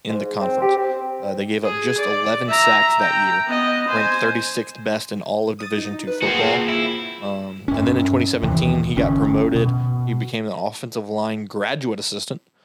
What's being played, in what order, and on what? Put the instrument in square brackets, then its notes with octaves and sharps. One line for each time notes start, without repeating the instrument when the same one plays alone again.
[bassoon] G#2
C4
G4
C4
[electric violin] G#4
D5
E5 A#5
G5 A#5
B3 D#5
C5 G#5
[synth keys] D#6 A6
D#4
B4
[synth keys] A#3 F4 G#4 [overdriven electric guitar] C4 F#4
[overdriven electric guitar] E4
[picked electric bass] G2 C#4
D#2 C3 E3
G1 C#4
B2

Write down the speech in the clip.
in the conference. Uh, they gave up just 11 sacks that year, ranked 36th best in all of Division two football. Um, and then in 2017, he got promoted. He became an offensive line graduate assistant